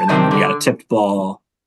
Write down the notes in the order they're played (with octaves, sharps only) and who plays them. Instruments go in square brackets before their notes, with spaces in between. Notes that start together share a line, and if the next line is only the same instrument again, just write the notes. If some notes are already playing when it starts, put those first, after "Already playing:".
Already playing: [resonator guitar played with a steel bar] A5
C3 D#3 G3 C4
D3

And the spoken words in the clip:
And then you got a tipped ball.